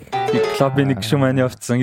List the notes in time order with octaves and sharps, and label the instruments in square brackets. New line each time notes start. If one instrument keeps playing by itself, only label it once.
[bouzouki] B2 G4
A4
F#3 A3
G#4
C3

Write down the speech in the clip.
Тэг клубын нэг гişүн маань явцсан.